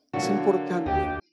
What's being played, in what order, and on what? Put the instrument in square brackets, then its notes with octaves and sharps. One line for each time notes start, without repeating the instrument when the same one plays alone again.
[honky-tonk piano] D3 F#3 A#3 [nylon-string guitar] F#4
[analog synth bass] D#2 [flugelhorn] G4 [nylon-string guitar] D#5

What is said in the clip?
Es importante.